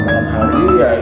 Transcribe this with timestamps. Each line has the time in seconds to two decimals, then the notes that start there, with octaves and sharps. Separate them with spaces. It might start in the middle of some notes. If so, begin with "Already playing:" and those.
Already playing: A1 G#2 D#3 A6
0.08 G#6
0.41 D#2 D#3 E6
0.55 D#6
0.68 E6